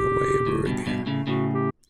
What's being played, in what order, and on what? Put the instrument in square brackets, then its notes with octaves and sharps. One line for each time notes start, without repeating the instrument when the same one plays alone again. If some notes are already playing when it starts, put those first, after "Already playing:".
Already playing: [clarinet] G4
[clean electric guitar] A2
G2 B2
G2 B2
A2 C#3
[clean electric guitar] A2 C#3 [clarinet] F#4
[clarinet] G4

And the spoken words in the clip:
away ever again.